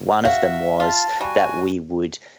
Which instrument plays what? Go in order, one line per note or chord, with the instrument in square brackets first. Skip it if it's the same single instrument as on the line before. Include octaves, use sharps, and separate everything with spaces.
[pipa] F#4 [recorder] E5 [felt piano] F5
[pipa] F4 [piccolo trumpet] A5
[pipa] G3 [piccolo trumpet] F#4 [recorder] G#5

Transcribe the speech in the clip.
One of them was that we would